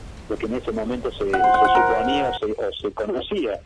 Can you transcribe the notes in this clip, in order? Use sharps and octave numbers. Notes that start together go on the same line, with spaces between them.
F#5
C5
F#5
F#5
A#4